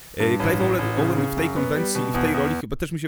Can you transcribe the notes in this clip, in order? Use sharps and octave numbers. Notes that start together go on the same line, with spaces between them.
G2
A1
A1
A1
C#3
C#3
F#2
B3
G3
B2
E2
E2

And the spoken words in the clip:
E, Clive Owen, Owen w tej konwencji i w tej roli chyba też mi się